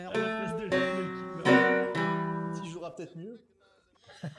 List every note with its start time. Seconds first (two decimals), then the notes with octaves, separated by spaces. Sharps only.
0.14 A3
0.72 F#3 C4
1.45 F#3 B3 C4 F#4 A#4 D5
1.95 E3 G3